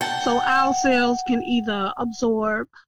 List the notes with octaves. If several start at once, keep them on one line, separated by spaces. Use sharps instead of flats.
F#5 G5 A5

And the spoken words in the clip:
So our cells can either absorb,